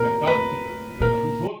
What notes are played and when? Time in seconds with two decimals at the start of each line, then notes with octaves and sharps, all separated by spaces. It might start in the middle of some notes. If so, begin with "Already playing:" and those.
Already playing: A#2 A#4
0.27 B4
1.00 A#2 A#4